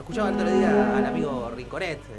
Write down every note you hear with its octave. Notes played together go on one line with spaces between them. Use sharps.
G#3 B3